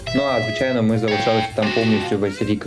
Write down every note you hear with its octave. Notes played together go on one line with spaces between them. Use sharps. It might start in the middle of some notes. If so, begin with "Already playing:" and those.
E5
C#5 G5
C3 F#4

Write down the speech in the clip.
Ну а звичайно, ми залишалися там повністю весь рік.